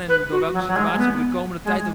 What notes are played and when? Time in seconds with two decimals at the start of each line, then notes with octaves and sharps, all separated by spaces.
0.08 B4
0.32 F#4
0.53 F#3
0.67 F#3
0.76 G#3
0.92 G#3
0.98 B3
1.64 G#3